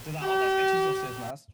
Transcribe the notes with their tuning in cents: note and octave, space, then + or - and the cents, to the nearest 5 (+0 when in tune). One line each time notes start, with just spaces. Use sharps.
G4 -35